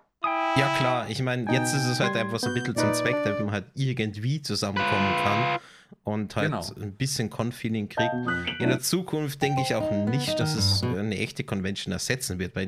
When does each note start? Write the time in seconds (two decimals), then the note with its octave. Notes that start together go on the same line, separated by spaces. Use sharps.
0.24 E4 G5 G#5 D#6
1.47 B2 D#4 G5 G#5
2.02 G3 C6 G#6
2.43 B3 F#4 G6
2.76 A#2 D#4 B4 D5
3.13 D4
4.77 F4 B4
7.97 D#5 F5 A5 G6
8.12 B2
8.25 F2 D#6 F#6 B6
8.45 C#7 D7 F#7
8.60 F#3 A3 D4 E4
9.42 G5
9.57 C5
9.80 D#4
10.07 B3
10.27 D#4
10.41 D#3
10.58 G2
10.83 B2